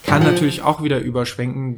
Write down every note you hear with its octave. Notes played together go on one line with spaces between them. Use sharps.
G2
F#3
F3